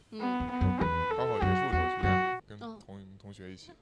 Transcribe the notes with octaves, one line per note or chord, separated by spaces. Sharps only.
B3
E2
B3
F#2
E2 B4
A4
F#2 F#4
E2 F#4
F#2 F#4